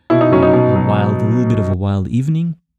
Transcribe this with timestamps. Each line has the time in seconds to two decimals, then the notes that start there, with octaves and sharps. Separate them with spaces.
0.10 B2 E4
0.21 D#4
0.32 F#3 C#4
0.43 D#4
0.54 B2
0.75 F#3